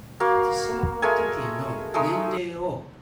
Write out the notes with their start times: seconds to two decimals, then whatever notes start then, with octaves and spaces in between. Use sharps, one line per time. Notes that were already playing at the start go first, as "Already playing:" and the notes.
0.20 A#3 F#4 F5
1.02 G#3 A3 A#4 G#5
1.94 G#3 A3 D#4